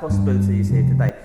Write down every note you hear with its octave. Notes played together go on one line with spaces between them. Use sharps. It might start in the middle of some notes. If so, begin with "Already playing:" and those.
G2 G3 D4
D2 C3 F3 C4